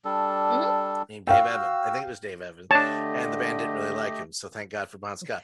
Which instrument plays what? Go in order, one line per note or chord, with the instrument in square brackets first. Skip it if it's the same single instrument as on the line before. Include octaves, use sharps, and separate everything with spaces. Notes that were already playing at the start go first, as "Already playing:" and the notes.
[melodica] G3 D4 A4
[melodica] F#4 E6 [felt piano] F5 G5
[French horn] D3 [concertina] A3 G4 D#5 [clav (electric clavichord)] D4 C#5 [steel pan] A5